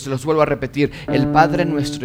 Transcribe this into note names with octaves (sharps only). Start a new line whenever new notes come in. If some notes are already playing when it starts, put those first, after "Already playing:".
D3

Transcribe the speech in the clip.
se los vuelvo a repetir. El Padre nuestro